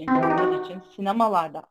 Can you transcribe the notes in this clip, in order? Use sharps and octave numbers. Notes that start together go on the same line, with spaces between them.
C4
E3
G4
D#4
F#4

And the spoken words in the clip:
insanlar için sinemalarda